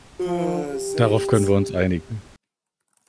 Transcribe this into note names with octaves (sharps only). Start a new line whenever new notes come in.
F3
G4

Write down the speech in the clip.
Äh, Darauf können wir 60. uns einigen.